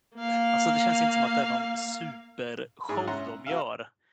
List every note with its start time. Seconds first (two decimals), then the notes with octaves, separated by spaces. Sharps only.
0.15 A#3 F5
2.89 G#2 E4 G#4
3.07 C#4 E5 F#5 A#5 C6
3.46 F#4 A#4 E5 F5